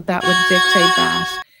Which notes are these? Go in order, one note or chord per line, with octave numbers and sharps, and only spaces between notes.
F#4 G#6